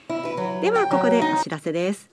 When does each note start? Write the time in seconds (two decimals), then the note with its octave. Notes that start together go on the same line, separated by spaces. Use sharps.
0.09 E4
0.25 B4
0.37 F#3
0.75 G5
0.91 F#3
1.21 D#4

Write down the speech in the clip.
ではここでお知らせです。